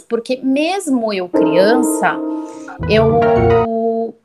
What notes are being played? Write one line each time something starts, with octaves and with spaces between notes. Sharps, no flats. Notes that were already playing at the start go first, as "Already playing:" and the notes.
C#4 D#4 E4 A4 A#4 C5
A1 E2 B4
C#3 D6
G2 D#3
C#5 E5 G5 A#5 F6
B1 F2 A#2 F#4 C#7
F#5 A#5 B5 D#6